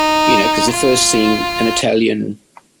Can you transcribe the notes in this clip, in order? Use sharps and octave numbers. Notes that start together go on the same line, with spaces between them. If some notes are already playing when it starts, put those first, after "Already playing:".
Already playing: D#4
F4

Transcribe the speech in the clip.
you know, because the first thing an Italian